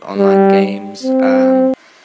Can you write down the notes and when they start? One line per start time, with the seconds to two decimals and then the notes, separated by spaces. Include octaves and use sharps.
0.18 G3
1.03 C4